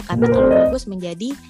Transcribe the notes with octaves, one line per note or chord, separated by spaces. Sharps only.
A#2
A#4
C5
A3 C4 D5
D#5